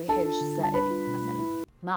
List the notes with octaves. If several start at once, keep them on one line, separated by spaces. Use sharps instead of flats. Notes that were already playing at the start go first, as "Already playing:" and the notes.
D4 A4 A5
F4
D3
G3
A5
D4 B4 B5
F4
B2
A3
E4